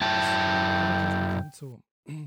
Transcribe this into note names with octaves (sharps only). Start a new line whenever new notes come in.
F#2 E4 G5 A5